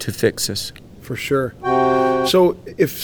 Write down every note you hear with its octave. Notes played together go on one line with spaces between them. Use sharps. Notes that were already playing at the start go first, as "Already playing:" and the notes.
C3 F#4 G5